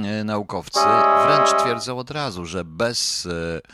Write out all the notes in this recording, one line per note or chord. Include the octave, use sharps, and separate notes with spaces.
G3 G#3 C#4 D#5 E5